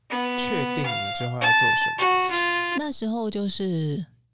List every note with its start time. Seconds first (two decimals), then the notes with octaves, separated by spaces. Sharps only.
0.10 B3
0.86 F5
1.41 A5
1.98 F#4
2.30 F4